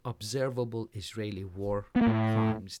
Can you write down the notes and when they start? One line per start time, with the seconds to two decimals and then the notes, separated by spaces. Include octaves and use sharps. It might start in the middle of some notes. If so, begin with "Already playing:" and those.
1.96 B3
2.01 A#3
2.07 A2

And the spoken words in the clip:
observable Israeli war crimes